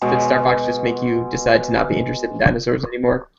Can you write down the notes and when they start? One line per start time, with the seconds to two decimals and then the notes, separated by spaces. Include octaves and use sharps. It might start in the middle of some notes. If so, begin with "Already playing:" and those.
0.01 B2 G#3 C#6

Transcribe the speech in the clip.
Did Star Fox just make you decide to not be interested in dinosaurs anymore?